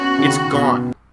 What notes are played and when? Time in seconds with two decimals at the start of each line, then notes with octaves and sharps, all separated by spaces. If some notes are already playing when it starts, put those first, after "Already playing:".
Already playing: B3 C#4 F#4
0.18 C#3
0.26 D#3
0.52 B2